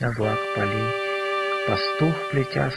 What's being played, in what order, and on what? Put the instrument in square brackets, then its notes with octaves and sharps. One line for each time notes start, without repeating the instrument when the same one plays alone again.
[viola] G4 D5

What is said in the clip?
на злак полей, пастух, плетя